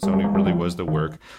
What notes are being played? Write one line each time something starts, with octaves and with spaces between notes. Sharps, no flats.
G3
G3
G#3
G3
F3
D#3